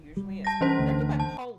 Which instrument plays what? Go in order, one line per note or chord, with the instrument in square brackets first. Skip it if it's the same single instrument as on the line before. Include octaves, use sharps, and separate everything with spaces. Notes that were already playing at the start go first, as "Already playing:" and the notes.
[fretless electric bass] G3
[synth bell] A5 A#6
E3 C#4 C5
[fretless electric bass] D2
[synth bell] A5